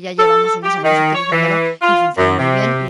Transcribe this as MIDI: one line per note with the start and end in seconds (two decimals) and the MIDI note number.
0.18 0.54 69
0.63 0.77 67
0.83 1.11 51
1.13 1.30 73
1.31 1.69 52
1.82 2.07 65
2.17 2.34 42
2.39 2.84 48